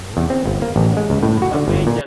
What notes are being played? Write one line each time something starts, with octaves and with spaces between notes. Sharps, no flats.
E2
C4
G1
A#3
A1
G#3
C#2
A2
F#4
D3
G1
A#2